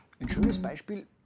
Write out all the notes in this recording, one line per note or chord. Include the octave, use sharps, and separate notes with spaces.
D#4
F#3
G#3
C#4
F#3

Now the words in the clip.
Ein schönes Beispiel,